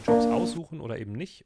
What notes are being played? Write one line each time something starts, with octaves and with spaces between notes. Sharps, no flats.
A#3 D4